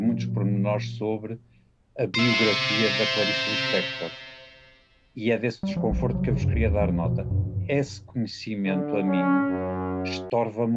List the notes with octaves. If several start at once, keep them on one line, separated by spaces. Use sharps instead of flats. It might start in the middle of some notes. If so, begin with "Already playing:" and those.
A#2 F#3
C5 E5
G3
F3
A#1
C3
F#3
C#3
G2
D2
F2
F3
B2
G2
D3
C#4
F#2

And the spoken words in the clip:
muitos pormenores sobre a biografia da Clarice Lispector. E é desse desconforto que eu vos queria dar nota. Esse conhecimento a mim estorva-me